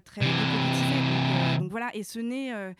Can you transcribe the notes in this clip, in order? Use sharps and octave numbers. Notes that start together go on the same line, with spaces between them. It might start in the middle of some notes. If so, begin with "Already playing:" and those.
C3 E3